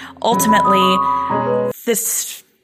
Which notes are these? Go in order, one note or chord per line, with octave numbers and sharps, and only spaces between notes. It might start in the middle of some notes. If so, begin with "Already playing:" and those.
Already playing: F2 C#3
F2 C#3 F#3 B5
B5
D#6
C#6
B5
B2 G#3 C#4 G#4 A#5
B4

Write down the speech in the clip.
ultimately this